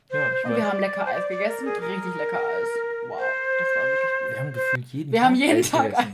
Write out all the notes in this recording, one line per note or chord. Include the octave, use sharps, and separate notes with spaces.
C5
D#5
D5
C5
D5
D5
A#4
G#4
A#4
C5
C5